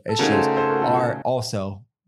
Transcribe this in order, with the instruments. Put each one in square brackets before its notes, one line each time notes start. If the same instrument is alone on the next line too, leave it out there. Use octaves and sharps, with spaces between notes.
[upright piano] A4
[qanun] C#3 A3 D#4 [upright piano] F#4 A#4
[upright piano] A4 C5
A4 C5
F#4 A#4
F4 A4